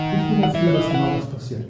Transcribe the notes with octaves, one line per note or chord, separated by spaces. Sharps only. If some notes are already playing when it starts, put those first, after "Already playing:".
Already playing: D#3 F#5
F#5
E3 E5
C#5
D#5
E5
F#5